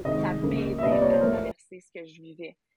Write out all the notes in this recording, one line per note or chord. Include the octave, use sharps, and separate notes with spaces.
C3 D#3 G#3 D#5
C#2 C#3 F3 A#3
E5
C2 A#2 G3 B3 D#5
D5
C#5
C5
A2 F3 A3 A#4